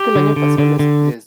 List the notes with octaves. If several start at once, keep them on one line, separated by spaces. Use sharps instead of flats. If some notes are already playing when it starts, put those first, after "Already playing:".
Already playing: G4
D3
D3
D3
D3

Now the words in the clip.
que el año pasado les, les